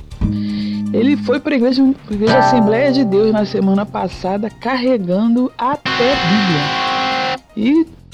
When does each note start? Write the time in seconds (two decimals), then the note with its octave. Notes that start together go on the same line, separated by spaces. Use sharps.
0.21 G#2 G#3
2.27 C3 G3 G4 A4
5.86 C4 F#4